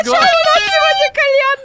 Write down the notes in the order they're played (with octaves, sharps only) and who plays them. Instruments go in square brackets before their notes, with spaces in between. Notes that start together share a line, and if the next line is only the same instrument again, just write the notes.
[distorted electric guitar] C#5
E5
F#5
G#4
G5